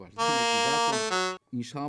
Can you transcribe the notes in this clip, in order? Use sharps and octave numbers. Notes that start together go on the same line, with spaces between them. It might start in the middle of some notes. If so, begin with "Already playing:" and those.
A#3
A3
F#3